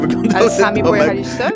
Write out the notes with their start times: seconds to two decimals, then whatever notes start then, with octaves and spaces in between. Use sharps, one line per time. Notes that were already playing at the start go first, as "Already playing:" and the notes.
Already playing: B1 B2 B3 E4 F5
0.28 F5
0.39 E5
0.49 D5
0.60 E5
0.76 D2 C3 E3 B3 E5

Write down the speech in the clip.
wyglądał Ale sami pojechaliście?